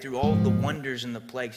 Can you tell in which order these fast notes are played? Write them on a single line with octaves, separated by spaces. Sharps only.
G#2 F3 B2